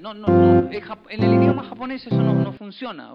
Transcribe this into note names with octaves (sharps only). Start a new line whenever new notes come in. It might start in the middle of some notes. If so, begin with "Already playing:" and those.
G2 F3 C4 F4
A2 G3 C4 F4
C3 E3 G3